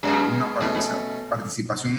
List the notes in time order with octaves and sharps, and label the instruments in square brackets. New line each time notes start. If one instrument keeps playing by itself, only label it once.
[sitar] F#2 [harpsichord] G#3 B3 F4
[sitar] F2 [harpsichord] B2 A3 C#4
[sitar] F2